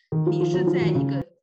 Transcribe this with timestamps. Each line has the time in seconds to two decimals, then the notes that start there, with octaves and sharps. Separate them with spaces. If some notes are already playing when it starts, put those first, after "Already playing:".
0.12 D#3
0.26 F3
0.40 F3
0.54 F#3
0.67 F3
0.81 D#3
0.95 C#3